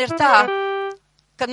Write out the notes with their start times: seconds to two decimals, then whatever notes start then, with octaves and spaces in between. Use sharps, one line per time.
0.10 E4
0.19 D4
0.29 C#5
0.38 B3
0.47 G4